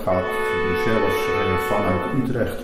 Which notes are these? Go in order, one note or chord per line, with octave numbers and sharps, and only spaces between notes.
B3 F#4 A4